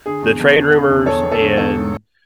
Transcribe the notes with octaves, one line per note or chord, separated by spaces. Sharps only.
D3 G#4
E2
E1
E1
D3
E2
E1 A4 C#5
E1
A4
D3
E2 A4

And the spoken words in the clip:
the trade rumors and